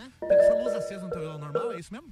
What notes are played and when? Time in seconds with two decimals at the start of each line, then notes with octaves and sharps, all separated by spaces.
0.22 F4 D#5
0.30 D5
0.40 D#5
0.66 B4
1.12 B4
1.55 B4